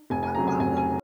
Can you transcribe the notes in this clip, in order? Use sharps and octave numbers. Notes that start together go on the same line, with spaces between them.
F1 G#5
G#5
F2 C#3 F#3 A#5
G#5
F1 G#5
G#5